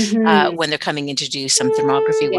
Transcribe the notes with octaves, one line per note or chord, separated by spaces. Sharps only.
A4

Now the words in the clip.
mm-hmm. uh, when they're coming in to do some thermography yeah,